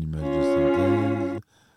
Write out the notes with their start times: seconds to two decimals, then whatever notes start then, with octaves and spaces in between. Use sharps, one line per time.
0.21 C#4 F4